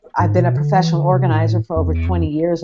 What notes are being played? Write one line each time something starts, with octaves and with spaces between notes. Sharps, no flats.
G#2
B2
D3
E3
D3
C3
A2
F2
E2
F2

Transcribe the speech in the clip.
I've been a professional organizer for over 20 years.